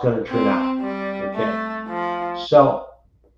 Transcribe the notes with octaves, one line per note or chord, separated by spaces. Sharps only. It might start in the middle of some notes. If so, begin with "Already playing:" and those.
C4
G3
A3
F3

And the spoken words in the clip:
going to turn out. Okay. So